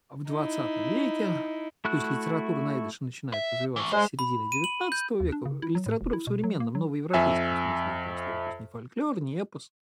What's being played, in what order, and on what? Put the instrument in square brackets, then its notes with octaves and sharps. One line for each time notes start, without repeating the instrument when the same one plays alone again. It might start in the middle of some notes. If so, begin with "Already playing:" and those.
[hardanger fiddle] D#4 E4
[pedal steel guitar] A3 E4 F#4 F#6
[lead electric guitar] E5
E3 A3
[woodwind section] G#3 [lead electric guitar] C5
[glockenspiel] B5
D#7
F#7
G6
[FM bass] D#2
D4
C#3
E4
F#3
A2
E1
E4
B2
F#3
A#3
F#3
[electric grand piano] F2 E5 G#5 E6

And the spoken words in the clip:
В 20 веке, то есть литература на начинает развиваться с середины 19 века, литература в современном, новоевропейском смысле этого слова, то есть не фольклор, не эпос,